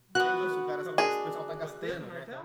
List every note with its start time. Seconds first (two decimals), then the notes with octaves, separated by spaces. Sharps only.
0.15 E3 B3 F#4 F#6
0.98 G#3 A#3 D4 G#4